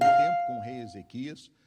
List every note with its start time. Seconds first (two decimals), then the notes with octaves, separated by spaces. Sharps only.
0.01 F5